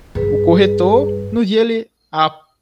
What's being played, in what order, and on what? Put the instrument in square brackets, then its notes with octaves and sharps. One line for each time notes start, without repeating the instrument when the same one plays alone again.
[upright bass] G2 [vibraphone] G#4 B4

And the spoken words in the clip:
o corretor, no dia ele ah,